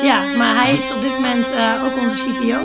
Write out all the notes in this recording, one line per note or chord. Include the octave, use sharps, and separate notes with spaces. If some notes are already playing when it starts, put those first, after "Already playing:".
Already playing: C#4
A#3
C4
C#4
C4